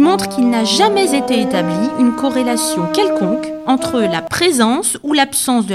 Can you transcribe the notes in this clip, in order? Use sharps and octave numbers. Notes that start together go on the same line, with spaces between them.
G3
A3
C4
B3
C4
D#4
E4
E4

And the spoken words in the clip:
montrent qu'il n'a jamais été établi une corrélation quelconque entre la présence ou l'absence de